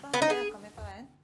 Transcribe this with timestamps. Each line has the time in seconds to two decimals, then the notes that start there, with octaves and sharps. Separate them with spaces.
0.14 B3
0.22 D#4
0.30 G#4